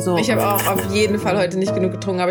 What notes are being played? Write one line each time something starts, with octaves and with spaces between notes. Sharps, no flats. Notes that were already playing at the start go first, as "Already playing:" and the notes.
Already playing: A2 C#5
A2
F#2
E3
A2 D#5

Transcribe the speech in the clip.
So. ich habe auch auf jeden Fall heute nicht genug getrunken, aber